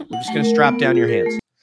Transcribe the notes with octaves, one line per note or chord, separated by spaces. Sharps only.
F#5
A3
A#4
B3
F4
G#4
A#4
A3